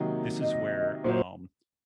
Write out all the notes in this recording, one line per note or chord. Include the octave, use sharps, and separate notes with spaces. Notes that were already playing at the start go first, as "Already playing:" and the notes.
Already playing: C3 D#3 F#3 A#3 D#4
D#5
A#2 F#3 C5